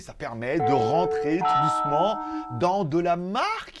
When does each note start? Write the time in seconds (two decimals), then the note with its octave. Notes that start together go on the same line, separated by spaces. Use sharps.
0.60 A4 F#5
1.41 D#4 F#5 A5 E6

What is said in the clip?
Ça permet de rentrer tout doucement dans de la marque.